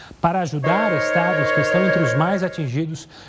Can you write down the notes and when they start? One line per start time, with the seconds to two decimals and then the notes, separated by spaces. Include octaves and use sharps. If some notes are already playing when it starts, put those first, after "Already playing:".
0.65 D#4 A#4 C5 C#5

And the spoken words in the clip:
para ajudar estados que estão entre os mais atingidos